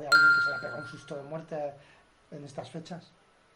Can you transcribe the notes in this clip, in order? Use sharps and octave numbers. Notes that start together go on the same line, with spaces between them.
F6 G6